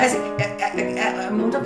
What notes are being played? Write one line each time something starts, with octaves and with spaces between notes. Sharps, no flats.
G#3 D4 G#4
F#3 B3 D#4
F#3 A#3 F4 G#4